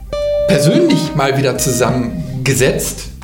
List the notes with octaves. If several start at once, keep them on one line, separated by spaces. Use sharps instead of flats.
D5
D#4
D#5